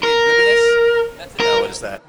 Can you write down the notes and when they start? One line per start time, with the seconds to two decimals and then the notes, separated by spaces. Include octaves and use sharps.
0.03 A#4
1.40 A#4